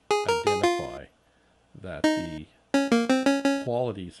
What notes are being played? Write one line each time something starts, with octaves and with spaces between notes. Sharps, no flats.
G#4
A#4
G#4
F4
D#4
C#4
A#3
C4
C#4
C#4